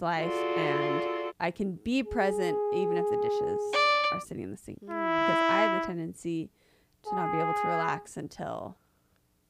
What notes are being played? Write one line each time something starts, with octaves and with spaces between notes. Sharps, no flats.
F4 F#4 G#4 A4 D5 C6
G#4
D5
E4
G#4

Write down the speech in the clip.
life and I can be present even if the dishes are sitting in the sink hmm. because I have the tendency to not be able to relax until